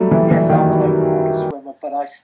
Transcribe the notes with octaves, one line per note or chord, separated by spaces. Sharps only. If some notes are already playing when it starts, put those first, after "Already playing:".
Already playing: F#3 G3 A3
E3
E3
D#3